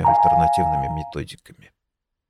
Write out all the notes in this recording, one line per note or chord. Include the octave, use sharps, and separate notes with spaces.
F5 G#5 A#5